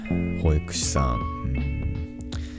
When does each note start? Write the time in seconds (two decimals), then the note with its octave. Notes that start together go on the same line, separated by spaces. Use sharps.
0.10 F2
0.96 C#6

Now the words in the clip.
保育士さん、うん、